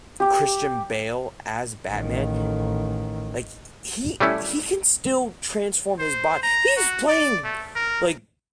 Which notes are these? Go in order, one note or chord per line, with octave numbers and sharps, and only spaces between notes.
G4
A1 D#3
G3 A3 C#4 E4
C5
A#5
F#4
D5
A3
A#4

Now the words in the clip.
Christian Bale as Batman, like he he can still transform his body. He's playing like